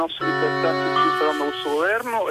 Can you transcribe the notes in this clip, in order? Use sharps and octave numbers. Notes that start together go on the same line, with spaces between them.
C#3 F#4 E6 A6
D6 G7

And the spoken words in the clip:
nostre libertà che ci sta dando questo governo